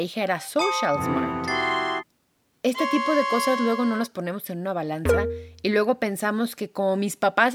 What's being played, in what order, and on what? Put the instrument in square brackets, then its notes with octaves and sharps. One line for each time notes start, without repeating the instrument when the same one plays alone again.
[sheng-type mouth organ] G5
[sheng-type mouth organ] C5 [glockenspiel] A5 D#6 C#7
[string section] F2 C3 E3 [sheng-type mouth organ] B3 C4
[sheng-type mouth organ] E4 F#4 G4 [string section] C6 [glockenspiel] A6 C7
[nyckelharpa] C#5 C6
[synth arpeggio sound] E2 A#4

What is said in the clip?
hija era social smart. Este tipo de cosas luego no las ponemos en una balanza y luego pensamos que como mis papás